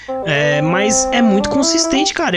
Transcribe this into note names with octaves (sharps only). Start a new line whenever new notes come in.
C4
G3
A3
B3
C4
D4
E4
E4
G4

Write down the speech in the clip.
É, mas é muito consistente, cara.